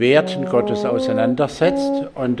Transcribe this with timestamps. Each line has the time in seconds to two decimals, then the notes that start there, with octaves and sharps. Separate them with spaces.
0.17 F#3
0.54 G#3
0.90 C4
1.63 C#4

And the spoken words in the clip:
Werten Gottes auseinandersetzt und